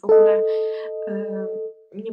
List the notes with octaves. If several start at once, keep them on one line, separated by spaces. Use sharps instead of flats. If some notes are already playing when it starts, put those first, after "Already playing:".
A4 D#5